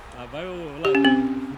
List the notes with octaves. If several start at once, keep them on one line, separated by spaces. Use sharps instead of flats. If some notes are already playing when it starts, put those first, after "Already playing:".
G4
C#4
C4